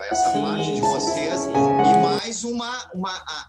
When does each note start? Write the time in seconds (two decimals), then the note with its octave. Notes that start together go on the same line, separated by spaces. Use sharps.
0.11 E4 F#5
0.34 G#3
0.59 G#3
0.82 E4 A5
1.07 E4
1.31 C#4
1.54 C#3 G#5
1.78 G#3 F#5
2.03 G#3